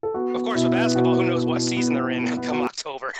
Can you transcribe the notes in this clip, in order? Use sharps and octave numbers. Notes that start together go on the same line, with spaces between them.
A4
B3 F#4
B3
B2 E4
B3
B2 F#4
B3
B3
B3
B3
B3
B3
B3
F#4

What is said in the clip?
Of course, with basketball, who knows what season they're in come October?